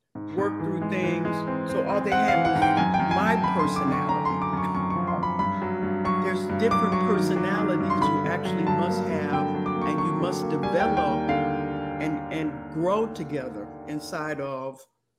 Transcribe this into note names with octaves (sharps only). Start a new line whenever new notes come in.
G#2
G#2
E3
G#3
E3
G#3
C4
C4
C4
C4 F#5
F5
E3
F#5
G#2
G5
F#2 G#5
G5
F#2
G#5
F#2
A5
F#2 B5
C6
D3
D6
D3 C#6
D3 A#5
C6
F#2
D6
F#2 C#6
F#2 C#6
C#6
F3
C6
F#2 B5
G2 B5
F#3
G2
F#3 C#6
F#3
G2
F#3 D6
F#3 C#6
D#3
F#3
D#3
G2
C6
D3 B5
D3
F#3
G2 A5
A#3
G2
D3 G5
F#3
D6
A#3
C#6
F#3 C#6
D3
A#3
G3 G#5
G5
D#2
G5
A#3
D3 F5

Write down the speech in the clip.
work through things. So all they had was my personality there's different personalities you actually must have and you must develop and and grow together inside of